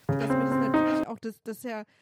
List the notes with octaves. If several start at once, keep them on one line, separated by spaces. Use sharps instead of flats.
C#3
C4
C4
D#4